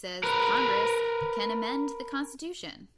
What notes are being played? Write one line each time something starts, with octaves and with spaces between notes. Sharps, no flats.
A#4 B4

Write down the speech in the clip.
says Congress can amend the Constitution.